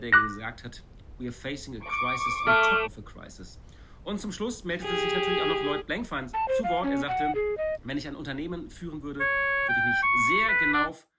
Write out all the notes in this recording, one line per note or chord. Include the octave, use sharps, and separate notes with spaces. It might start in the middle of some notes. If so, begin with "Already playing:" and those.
D6 F#6 A#6
C#6 D6 D7
A3 F6
G4 G#4
A5
C5
F5
C#4
F#5
G#4
D#5
C#5
G5
C#6
B4
D4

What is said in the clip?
der gesagt hat, we are facing a crisis on top of a crisis. Und zum Schluss meldete sich natürlich auch noch Lloyd Blankfein zu Wort. Er sagte, wenn ich ein Unternehmen führen würde, würde ich mich sehr genau